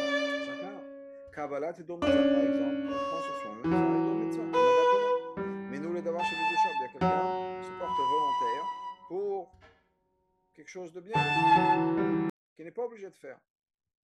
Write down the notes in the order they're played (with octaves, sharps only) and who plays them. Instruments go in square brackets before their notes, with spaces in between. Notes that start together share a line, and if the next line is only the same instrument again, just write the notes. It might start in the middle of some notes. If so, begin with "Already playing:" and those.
Already playing: [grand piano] C#4 [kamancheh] D5
[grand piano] D4
C#4
[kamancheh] C#5
[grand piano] E3
F#3
[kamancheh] B4
[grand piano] G3
[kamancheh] A5
[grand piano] F#3
[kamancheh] B5
[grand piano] D3 [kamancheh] A5
[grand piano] E3
F#3
E3
G3
E3